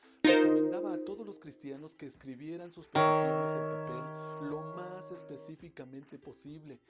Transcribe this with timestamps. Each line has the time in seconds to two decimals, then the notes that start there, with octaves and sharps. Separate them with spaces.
0.25 D#4 F4 A#4 C5
2.95 D#3 A#4 C#5 E5